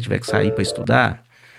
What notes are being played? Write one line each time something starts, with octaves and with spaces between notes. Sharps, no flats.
A4 C#5
B4 D5